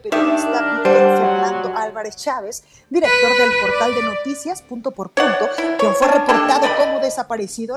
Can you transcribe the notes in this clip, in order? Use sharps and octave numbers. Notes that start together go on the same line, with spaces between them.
D#3 D4 G4 E5
A#4
G3 C5 F#5
F#3
B4
D5
C#5 D5 F#5
E4
C#5
C#4 D4
A#3 D4 G4 A4
D5 D#5 F#5 B5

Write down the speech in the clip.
periodista Víctor Fernando Álvarez Chávez, director del portal de noticias Punto por Punto, quien fue reportado como desaparecido